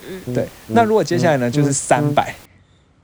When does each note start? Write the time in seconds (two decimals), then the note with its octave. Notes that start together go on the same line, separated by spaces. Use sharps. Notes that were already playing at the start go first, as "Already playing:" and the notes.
0.27 B2
0.69 A2
1.12 B2
1.54 D3
1.97 D3